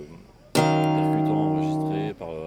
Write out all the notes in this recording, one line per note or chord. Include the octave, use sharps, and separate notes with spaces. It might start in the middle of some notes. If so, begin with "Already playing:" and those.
F#2 D#3 F5